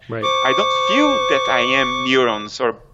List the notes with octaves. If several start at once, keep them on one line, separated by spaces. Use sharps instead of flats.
C5 C#6 D6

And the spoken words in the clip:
Right. I don't feel that I am neurons or